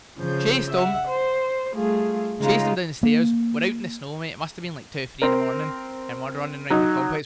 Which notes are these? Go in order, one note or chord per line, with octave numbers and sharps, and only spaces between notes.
C#3 F3 G6
E5 F#5
C5
G3 A3 F4 G#4
C#3 G#3 D#4 F4
A#3
C4 A#4
F#3 D#4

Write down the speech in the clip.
Chased him. Chased him down the stairs. We're out in the snow, mate. It must have been like two or three in the morning, and we're running around the complex.